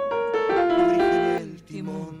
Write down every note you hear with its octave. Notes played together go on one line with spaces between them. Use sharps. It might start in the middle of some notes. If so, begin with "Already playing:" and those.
Already playing: C#5
A#4
A4
G4
F4
E4
F4
G4